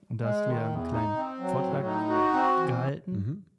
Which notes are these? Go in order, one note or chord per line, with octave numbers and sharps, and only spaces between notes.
G#3
D#3
E2
D#4
C4
F#3
A2
D#4
F#4
C4
E3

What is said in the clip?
Und da hast du ja einen kleinen Vortrag gehalten.